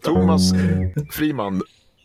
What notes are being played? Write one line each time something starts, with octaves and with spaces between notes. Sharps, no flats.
F#2